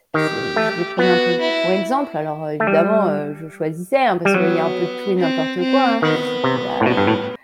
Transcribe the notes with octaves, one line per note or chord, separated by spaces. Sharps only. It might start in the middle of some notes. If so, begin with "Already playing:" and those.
D#3 G4
A3
B3 F#4
E4
A3
G3
G3
F#3 B3
C4
C4
D#3 B3
C3
A2
B2 B3
G2
A2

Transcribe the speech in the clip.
je les prenais un peu pour exemple. Alors, euh, évidemment, euh, je choisissais hein, parce qu'il y a un peu de tout et n'importe quoi. Hein. Il y a euh,